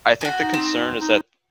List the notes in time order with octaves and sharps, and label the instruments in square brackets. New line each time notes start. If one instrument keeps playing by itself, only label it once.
[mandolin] F#4 G#4
[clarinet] D#4
[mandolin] C4
[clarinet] D#4